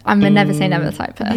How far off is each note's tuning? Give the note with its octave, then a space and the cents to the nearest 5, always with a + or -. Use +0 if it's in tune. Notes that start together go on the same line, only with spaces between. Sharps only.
D3 +30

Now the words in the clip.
I'm a never say never type person.